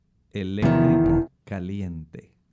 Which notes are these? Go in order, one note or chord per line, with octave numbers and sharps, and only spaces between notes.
E2 C3 D#3 F3 B3
E1